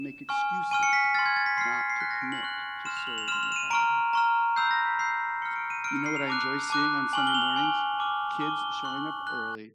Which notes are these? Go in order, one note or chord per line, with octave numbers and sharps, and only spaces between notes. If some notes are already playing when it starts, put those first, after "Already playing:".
Already playing: E7
G#5 C#6 F6
G#5 C#6 F6 D#7
C#7
B6
B6
C6 F6 A6
G#6
A6
B6
C6 F6 C7
C7
B6
C7
C#6 F#6 B6
A#6
D7
F#7
C#6 F#6
C6 F6 E7
F7
F#7
F7
C6 F6 E7
F7
E7
D#7
A#5 C#6 F6 D7
A#5 C#6 F6
B5 E6 G6 C7
A#6
B6
B5 E6 G6 C7
C#6 F6 C#7
D7
D#7
C#6 F6 D7
C#7
C7
F7
A5 D6 F#6
A5 D6 F#6
G#5 C#6 F6 F#7
G7
F7
F#7
G#5 C#6 F6
A5 D6 F6
A5 D6 F6 G7
G7
C#6 F#6 F#7
C#6 F#6